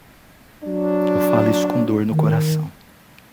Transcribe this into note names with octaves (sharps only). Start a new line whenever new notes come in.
F#3 D4
D#3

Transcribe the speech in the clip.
Eu falo isso com dor no coração.